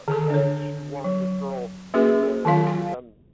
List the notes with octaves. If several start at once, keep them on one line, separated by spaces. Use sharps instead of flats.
D3 D#3 A4
D4 C#5
F#3
A#3 C#4 F#4 G#4 B4
D#3 F#3 F4 F5
G#5